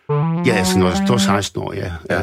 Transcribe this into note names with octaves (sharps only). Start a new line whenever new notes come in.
D3
E3
F3
F#3
G3
G3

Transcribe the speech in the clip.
Ja, altså når der står 16 år, ja, Ja.